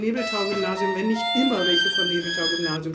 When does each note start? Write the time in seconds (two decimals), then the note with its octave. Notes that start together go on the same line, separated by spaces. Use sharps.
0.18 E5
0.77 A#5
1.16 F5
1.61 G6
2.22 G#6